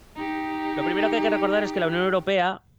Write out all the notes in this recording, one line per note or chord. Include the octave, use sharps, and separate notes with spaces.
D#4 G4